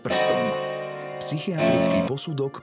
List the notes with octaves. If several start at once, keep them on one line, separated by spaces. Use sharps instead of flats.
D3 G3 C4 D#4 F#4
F2 C3 F3 A3 C#4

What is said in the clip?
prstom. Psychiatrický posudok